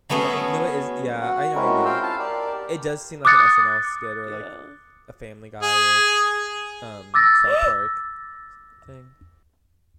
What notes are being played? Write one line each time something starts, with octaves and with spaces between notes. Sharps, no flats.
F#3 A3 B3 C#4 G#4
F#4 F#5
G#3 C4 C#4 E4 F#4 A#4
F4 F5 G5 E6
F5 A5
G4 A#4 D5
D6 D#6 F#6 A6 C#7
G#4
D6 E6 A6 A#6